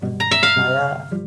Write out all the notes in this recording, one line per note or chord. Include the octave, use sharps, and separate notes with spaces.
A#5
E5
F5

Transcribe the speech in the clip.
saya